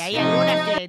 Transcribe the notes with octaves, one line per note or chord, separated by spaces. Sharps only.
C3 F3 D#4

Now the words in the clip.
hay algunas reemplazar.